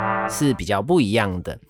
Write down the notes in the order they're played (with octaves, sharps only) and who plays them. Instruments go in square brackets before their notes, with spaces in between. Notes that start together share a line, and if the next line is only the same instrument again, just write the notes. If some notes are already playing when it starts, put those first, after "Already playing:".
Already playing: [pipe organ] A2 G3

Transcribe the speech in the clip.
是比较不一样的。